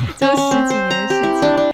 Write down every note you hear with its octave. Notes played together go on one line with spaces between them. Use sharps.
C#4
C#4
C4
C5
A#5
G4
E4
D4
D4